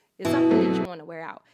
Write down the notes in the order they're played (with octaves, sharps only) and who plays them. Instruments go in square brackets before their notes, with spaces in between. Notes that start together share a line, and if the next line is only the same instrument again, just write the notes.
[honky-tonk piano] B2 [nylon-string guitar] E3
[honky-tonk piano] F#3 A3 C4